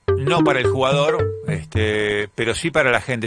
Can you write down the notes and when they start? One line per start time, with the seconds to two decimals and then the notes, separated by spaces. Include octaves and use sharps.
0.08 F#2 G4
0.27 F#4
0.37 D#3 D#4
0.46 F#4
0.64 G2 G4
0.92 D#3
1.08 A#4
1.19 G2 A4
1.48 D#3
1.75 F#2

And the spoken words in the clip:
no para el jugador, este, pero sí para la gente.